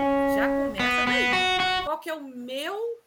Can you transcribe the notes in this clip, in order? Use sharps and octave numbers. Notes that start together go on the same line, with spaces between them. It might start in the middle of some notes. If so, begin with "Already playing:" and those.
Already playing: C#4
B3
B3
F#4
F#4